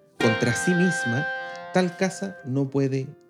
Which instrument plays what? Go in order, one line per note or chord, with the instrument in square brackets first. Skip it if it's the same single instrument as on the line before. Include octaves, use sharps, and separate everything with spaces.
[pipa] A#3 C4 [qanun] A#4 [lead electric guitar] C5 F5 [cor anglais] G5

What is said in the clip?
contra sí misma, tal casa no puede